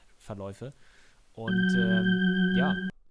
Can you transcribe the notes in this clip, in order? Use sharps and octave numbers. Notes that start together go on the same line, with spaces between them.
F#3 G6